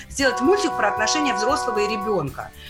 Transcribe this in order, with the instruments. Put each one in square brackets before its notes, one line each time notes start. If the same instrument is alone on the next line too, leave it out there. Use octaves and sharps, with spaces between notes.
[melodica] F#4 B4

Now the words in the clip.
сделать мультик про отношения взрослого взрослого и ребенка.